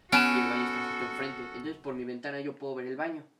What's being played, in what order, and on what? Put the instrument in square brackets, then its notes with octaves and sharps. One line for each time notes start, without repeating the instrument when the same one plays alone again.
[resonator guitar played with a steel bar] B3 G#5 [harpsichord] C#4 [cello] F#4 A4 [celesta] D7 E7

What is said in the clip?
y el baño está justo enfrente. Entonces por mi ventana yo puedo ver el baño,